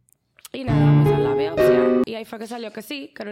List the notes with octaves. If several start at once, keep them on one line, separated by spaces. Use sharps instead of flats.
A#2 D3
G#4
B3 F#4 G4 C5 D#5